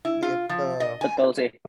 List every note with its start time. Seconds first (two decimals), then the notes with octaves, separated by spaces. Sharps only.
0.05 E4
0.22 F4
0.49 F3
0.80 D#5
1.01 G#5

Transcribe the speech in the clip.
gitu betul sih